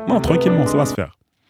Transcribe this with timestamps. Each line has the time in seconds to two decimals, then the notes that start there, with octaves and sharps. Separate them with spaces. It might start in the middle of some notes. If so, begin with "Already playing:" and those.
Already playing: A3
0.08 C3
0.28 B3
0.47 D4
0.66 G#3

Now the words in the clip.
Non, tranquillement, ça va se faire.